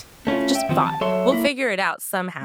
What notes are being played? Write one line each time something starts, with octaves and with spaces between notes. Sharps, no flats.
A3 C#4 E4 F4
E5 G5
D#3 F3 C4 G4
A5
F#3 A4 C#5 E5 C6
A#3 E4